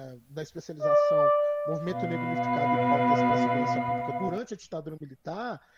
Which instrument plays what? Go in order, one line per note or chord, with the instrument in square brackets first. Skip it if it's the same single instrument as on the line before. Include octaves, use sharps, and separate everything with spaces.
[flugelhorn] D5
[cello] B2 [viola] B4 [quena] F5